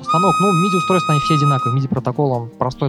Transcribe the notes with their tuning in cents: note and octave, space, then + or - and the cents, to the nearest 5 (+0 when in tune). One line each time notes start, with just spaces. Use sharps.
D#6 +15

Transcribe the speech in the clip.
установок. Ну, MIDI-устройства, они все одинаковые. MIDI-протокол, он простой